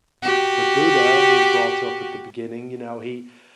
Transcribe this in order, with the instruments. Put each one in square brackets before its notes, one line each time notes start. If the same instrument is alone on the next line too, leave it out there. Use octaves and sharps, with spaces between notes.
[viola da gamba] F#4 G4